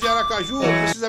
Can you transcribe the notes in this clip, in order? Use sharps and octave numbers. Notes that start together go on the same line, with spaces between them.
D6
E3 F#3 G#3